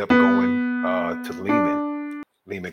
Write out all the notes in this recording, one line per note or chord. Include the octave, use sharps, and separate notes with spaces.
B3
D4